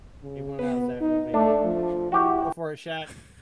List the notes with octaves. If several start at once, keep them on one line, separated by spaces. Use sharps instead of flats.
C#3
B3 B4
D#4
A3 D4
F3
E4 F#4 G4